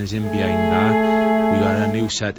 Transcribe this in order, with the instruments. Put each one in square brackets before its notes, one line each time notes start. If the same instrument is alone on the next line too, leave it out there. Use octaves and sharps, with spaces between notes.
[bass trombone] A3 [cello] G#4